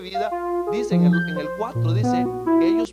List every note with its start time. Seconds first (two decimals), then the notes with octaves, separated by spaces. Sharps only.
0.14 F5
0.31 F4
0.67 G#4
0.91 F3
1.13 G6
1.36 C5
1.75 A#2
2.03 B3
2.26 F#4
2.46 E4